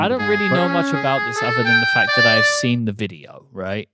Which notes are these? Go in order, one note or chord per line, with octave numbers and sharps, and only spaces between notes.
G#4
C#4
G#4
A4
G5
D5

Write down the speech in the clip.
I don't now, really but know much about this other than the fact that I have seen the video, right?